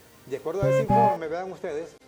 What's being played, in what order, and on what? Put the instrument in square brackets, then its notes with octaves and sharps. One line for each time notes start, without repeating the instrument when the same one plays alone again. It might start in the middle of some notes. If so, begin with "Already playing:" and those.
[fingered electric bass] C#3 [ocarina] C5
[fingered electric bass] B2 G3 [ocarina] D5 [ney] G#5